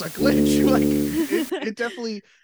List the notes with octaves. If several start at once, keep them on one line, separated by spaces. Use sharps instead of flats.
D2